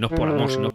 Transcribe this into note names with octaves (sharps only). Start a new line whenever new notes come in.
E3
D#3
D3
C#3
C3